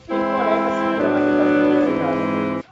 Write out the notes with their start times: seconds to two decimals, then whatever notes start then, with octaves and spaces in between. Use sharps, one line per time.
0.09 E3 G#3 C4 E4
0.98 A2 F#3 B3 D4
1.86 G#2 E3 G#3 C4